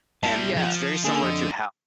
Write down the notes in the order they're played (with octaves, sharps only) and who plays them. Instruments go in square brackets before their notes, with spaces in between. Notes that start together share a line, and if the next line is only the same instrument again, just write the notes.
[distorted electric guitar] G3 E4 [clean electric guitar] A5
[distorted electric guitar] F3
[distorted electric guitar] D3 [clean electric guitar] A#3 G#4
[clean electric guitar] F2 D#5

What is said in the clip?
And Yeah. it's very similar to how